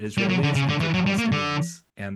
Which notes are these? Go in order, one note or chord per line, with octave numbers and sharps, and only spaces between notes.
G3
F#3
D3
C#3
D3
E3
F#3
G3
A#3
D3